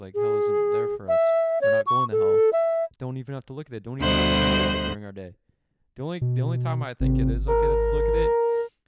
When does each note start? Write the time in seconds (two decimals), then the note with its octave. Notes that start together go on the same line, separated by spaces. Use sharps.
0.15 G#4
1.08 E5
1.61 C#5
1.87 C#6
2.12 A4
2.53 E5
4.00 D2 B2 G3 C5 D#5 F#6
6.21 B2
7.00 G#1 C3
7.48 A#4